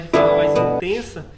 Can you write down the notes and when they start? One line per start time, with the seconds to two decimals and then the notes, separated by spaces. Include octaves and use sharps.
0.13 G2 D3 G3 B3 E4
0.55 B2 B3